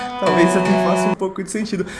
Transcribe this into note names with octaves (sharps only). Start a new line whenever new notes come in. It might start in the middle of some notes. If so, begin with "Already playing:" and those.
Already playing: B3
E3 F#3
E3